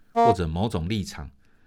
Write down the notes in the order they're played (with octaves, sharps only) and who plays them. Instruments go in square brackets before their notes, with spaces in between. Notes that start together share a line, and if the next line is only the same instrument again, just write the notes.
[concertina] A#3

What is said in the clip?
或者某种立场，